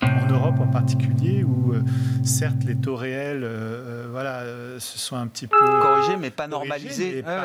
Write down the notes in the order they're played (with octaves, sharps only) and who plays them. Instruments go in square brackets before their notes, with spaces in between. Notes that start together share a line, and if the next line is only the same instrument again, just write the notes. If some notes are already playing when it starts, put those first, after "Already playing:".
[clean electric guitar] A2 C3
[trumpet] G#4 [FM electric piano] E6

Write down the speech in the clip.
En Europe en particulier, où certes les taux réels voilà, se sont un petit peu corrigés, mais pas normalisés